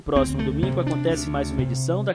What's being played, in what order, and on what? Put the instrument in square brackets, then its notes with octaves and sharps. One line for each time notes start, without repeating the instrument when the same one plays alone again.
[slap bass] D2 C4
A3
C3 A#3
D4
D2
C3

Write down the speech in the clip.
próximo domingo acontece mais uma edição da